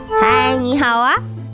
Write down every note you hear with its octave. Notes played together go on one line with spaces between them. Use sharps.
A4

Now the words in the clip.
嗨，你好啊。